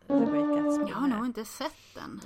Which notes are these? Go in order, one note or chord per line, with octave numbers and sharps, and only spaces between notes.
C#4
A#3
D4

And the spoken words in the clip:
The Great Gatsby. Jag har nog inte sett den.